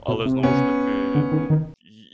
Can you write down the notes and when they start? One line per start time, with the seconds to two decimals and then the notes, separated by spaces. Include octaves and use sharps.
0.08 B2
0.26 C3
0.43 B3 C#4
1.15 D3
1.32 D#3
1.50 D#3